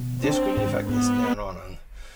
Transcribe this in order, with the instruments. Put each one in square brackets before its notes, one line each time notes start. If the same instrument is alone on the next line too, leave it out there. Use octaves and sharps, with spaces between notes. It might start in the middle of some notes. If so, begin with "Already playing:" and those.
Already playing: [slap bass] B2
[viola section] C4 [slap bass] D4
[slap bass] G#2
[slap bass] G#2 [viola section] B3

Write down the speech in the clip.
det skulle ju faktiskt en och annan